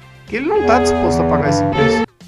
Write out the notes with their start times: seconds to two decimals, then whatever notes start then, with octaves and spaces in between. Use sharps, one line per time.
0.55 E2 G#4
1.10 E3
1.42 G2
1.74 D#2 A#3 A4